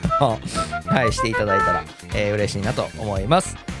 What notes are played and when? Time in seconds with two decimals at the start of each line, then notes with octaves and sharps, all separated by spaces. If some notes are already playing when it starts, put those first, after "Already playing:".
0.11 E5
0.57 E5
0.72 F5
0.88 E5
1.03 D5
1.18 C5
1.33 B4
1.49 A4